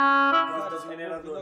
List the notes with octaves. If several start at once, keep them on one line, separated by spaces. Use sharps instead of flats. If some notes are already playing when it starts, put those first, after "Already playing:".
Already playing: C#4
E4